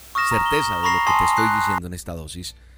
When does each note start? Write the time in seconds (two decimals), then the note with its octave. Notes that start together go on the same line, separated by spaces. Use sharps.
0.15 C#6 D#6 F6 A#6 E7
0.31 A#5
0.46 G7
0.83 A#5 B5 C#6 A#6 C7 F7
1.07 G#5 A5 C6 D#6 C7
1.37 F#6 C7